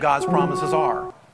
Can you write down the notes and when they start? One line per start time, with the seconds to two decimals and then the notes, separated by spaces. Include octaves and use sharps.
0.21 F#4
0.28 F3
0.35 F#4